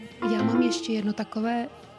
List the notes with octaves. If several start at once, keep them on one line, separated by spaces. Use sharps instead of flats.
F4
A2 C4
F4